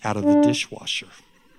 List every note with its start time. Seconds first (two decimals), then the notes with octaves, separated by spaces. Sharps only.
0.23 D4